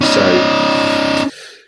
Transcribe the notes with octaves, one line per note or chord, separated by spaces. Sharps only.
C#4 D#4